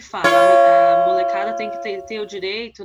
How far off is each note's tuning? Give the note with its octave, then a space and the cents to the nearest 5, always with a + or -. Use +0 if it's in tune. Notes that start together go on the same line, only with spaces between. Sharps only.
F4 -30 C#5 +0